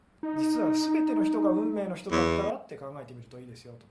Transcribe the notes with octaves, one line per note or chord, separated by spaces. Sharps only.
D#4
E2